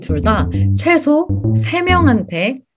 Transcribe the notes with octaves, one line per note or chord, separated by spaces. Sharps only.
F2
E2
F2
G2
G2
A2
F2
G2